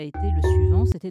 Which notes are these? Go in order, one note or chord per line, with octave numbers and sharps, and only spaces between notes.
D#2
F#2